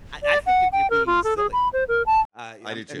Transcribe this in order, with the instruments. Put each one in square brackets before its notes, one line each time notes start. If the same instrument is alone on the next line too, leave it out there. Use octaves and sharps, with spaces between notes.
[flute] D5
F#5
G5
A#4
F4
A4
G#4
B5
C5
A#4
A5